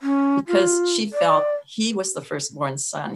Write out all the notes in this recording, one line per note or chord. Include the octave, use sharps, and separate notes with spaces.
C#4
F4
D5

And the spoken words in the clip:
because she felt he was the firstborn son.